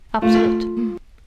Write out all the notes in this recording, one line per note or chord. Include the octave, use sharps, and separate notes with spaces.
A3 F4